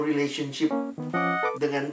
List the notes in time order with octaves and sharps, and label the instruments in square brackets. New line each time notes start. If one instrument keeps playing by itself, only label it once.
[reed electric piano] A#3 C#4
D#3 B3
[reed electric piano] F3 C#4 D6 [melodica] D#5 F#5
[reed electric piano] A4 B4 D6